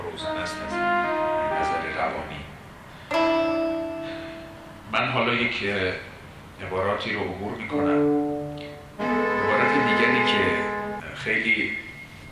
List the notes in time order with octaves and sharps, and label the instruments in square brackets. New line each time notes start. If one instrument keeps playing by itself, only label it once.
[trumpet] D#4
F4
D#4
G4
[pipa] D4 E4
[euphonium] D3
[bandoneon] G#3 [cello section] B3 A4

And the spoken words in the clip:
روزن است از نظر روانی. من حالا یک عباراتی رو عبور می کنم عبارت دیگری که خیلی